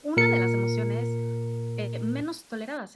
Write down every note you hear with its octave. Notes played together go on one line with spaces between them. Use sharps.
A#2 A#4 C#7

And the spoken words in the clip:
una de las emociones eh, menos toleradas